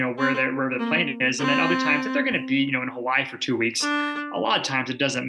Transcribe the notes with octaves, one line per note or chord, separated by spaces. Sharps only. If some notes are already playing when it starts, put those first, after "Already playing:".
C4
A#3
C4
D4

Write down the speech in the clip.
know where the wherever the plane is, and then other times if they're going to be you know in Hawaii for two weeks, a lot of times it doesn't